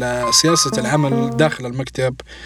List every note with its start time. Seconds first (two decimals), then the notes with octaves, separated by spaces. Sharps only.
0.23 C6
0.48 D#6
0.72 A3
0.94 A#5
1.12 A#3